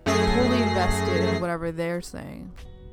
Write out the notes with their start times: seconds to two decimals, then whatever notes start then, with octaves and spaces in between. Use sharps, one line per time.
0.06 F#2 A3 G#4 A#6 C7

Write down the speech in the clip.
totally invested in whatever they're saying.